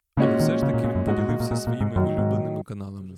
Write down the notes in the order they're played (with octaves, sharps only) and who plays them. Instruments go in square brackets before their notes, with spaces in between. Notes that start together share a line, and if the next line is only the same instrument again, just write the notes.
[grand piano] A#2 G#3 C#4 F#4 [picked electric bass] C#3
[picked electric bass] D#3
C#3
A#2
A#2
F#2
[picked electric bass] G#2 [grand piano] G#3 F#4 D#5
[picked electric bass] G#2
A#2
A#2
A#2
A#2
G#2
[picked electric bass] F#2 [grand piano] D#3 F#3 D#4
[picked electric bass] G#2